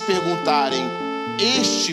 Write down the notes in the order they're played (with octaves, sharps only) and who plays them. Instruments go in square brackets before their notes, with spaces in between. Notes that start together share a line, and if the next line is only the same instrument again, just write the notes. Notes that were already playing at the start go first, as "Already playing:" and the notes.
Already playing: [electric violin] A4
[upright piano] F3
A3 C#4
[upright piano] F3 [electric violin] A4
[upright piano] A3 C#4
A#2
G3 A#3 D4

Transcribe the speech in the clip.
perguntarem: Este